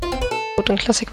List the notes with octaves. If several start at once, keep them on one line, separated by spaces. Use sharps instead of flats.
F4
C4
B4
A4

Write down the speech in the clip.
Gut, in Classic